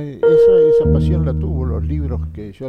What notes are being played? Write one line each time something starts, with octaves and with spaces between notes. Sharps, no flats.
A#4
D#2